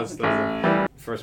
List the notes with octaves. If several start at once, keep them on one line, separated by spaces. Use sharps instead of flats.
A1
E3 G3